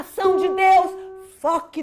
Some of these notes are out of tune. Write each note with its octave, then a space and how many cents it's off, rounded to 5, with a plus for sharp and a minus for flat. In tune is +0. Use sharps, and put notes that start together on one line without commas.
F#4 +45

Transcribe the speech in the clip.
ação de Deus. Foque